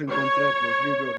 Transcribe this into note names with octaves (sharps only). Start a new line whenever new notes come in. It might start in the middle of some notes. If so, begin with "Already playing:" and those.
C#5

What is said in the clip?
encontrar los libros